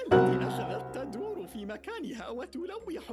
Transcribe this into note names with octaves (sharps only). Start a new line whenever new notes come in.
C2 B2 F#3 A#4 F#5 F#6